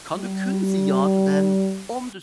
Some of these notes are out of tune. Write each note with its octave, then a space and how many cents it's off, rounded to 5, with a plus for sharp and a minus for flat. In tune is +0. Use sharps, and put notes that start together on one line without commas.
G3 -30